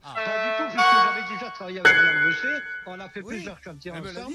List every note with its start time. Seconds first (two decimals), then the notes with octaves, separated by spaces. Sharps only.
0.15 A3 E5
0.77 A#3 F#5 C#6
1.85 F#6 G#6 C7 C#7